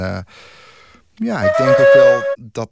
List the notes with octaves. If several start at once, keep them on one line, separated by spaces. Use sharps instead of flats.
D#5
E5
C#5
C#5